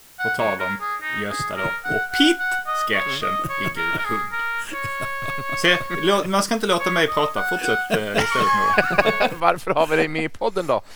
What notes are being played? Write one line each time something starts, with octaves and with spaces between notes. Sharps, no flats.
F#5
C#5
A#4
G#4
D#4
G#4
A#4
F#5
F#5
F#5
D#5
C#5
D#5
C#5
A#4
A#4
G#4
A#4
C#5
C#5
D#5
F#5
F#5
A#4
G#5
G#5
F#5
C#5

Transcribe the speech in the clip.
På tal om Gösta då. Och Pitt-sketchen i Gula Hund. Se, man ska inte låta mig prata. Fortsätt eh, istället nu. Varför har vi dig med i podden då?